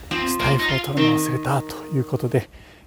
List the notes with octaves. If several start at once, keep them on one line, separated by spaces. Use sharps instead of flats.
F3 C4
A#3
D#4
F4
D#3 C4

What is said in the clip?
スタイフを取るの忘れたということで